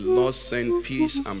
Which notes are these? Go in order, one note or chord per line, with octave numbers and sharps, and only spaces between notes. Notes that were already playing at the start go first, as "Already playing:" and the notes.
F#4
F4
D#4
C#4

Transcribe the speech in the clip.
Lord send peace and